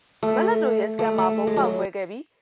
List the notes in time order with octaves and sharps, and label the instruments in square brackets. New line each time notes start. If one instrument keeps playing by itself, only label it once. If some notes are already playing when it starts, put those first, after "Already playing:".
[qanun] A3
A3
A3
G#3
F#3